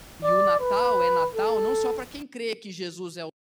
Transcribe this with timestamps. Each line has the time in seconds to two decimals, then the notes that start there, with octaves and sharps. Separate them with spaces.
0.23 D5
0.60 B4
1.33 A4